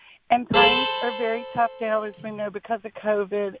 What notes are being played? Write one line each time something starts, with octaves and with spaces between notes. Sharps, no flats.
A4 C5 A5 B5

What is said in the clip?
And times are very tough now, as we know, because of COVID.